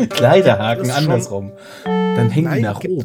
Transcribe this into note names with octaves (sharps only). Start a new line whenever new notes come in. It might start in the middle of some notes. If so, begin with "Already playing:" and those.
G3
F#3 A4